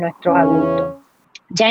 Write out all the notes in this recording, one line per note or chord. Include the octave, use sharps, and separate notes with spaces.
E2 C#3 E3 C#4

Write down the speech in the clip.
nuestros adultos. Ya